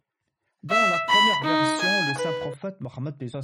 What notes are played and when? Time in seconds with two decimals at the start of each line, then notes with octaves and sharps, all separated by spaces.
0.70 E5
1.08 B5
1.43 D#4
1.80 G#5
2.17 B4